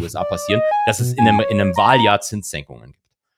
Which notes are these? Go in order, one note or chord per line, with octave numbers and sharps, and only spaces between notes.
D5
D#5
G#5
B2
G#5
C#5
A#5